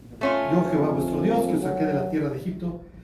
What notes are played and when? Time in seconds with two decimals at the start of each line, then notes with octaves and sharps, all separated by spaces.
0.21 A3 C#4 F4
0.72 F2
1.62 F#3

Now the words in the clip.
Yo Jehová vuestro Dios, que os saqué de la tierra de Egipto,